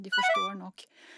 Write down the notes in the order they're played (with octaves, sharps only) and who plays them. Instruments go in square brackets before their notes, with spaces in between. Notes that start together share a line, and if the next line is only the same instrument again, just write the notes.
[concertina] F#6
B5
F#5
E5
D6